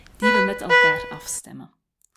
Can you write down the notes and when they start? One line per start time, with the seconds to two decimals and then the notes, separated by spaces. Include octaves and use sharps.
0.23 B4
0.70 B4